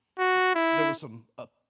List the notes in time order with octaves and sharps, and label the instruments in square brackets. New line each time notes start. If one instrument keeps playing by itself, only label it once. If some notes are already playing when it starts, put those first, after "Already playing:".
[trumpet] F#4
E4